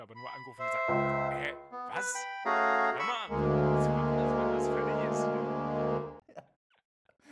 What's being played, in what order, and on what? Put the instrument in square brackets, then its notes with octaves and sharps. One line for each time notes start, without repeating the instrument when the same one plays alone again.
[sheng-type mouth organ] B5
C5 E5
[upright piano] C#2
[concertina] B3
B4
G5 B5
A3 C#4 F#4 G#4 F5 A#5
B5 C#6 E6
[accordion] D2 G#3 A#3